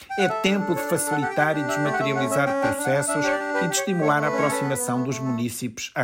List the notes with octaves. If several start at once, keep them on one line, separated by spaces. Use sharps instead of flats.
G5
F#5
A4 E5
D4
A4
D4 C#5
D5
D4
A4 F#5
G4 F#5
G5
G4 F#5
D4
G4 E5
A3 D5
F#5
A3 E5
C#4 F#5
C#4 E5
C#4 G5
D4 G5
D4
F#5
D4
D4 E5
G4 C#5
D5
D4
G4 B4
G4
C#5
G4
A3 C#5
A3
B4
C#4
C#5
A4 B4
B3
B3
A3
A3
A4